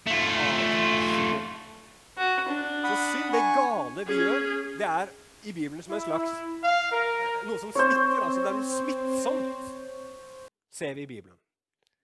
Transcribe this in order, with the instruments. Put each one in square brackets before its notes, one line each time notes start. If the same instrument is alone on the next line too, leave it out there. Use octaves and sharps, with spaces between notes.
[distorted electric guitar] A3 F4
[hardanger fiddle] F#4
D4
[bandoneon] F#5 B5 D#6
G#5 C#6
[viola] C#4 G#4
[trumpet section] E4
F5
A#4
[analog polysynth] C4 [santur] C5 C#5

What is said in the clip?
adskiller. Så synd, det gale vi gjør, det er i Bibelen som en slags eh, noe som smitter. altså Det er noe smittsomt, ser vi i Bibelen.